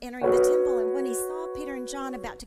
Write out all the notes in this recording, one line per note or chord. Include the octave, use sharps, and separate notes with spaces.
F#4 B4 C#5 F#5